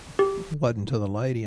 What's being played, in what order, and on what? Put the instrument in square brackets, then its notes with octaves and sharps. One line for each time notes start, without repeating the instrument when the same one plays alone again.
[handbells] G4